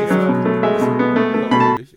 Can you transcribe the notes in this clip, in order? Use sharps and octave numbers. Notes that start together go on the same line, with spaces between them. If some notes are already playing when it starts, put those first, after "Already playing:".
Already playing: G#3
F#3
B2
A3
G#3 E5
B2
B3
A3
A3
B2 B5
A5